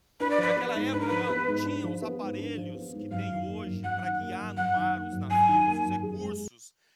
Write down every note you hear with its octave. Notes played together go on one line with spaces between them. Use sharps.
D4 B4
D5
F3 B4
B3
G#2
D4 B4
A#4
F3 B4
B3
G#2
D4
F3
B3
G#2
D4
F3
B3
G#2
F#2 F5
D#3
A#3
F#2
F#2 F#5
D#3
A#3
F#2
F#2 F#5
D#3
A#3
F#2
F#2 G#5
D#3
A#3
F#2
G#4
G#3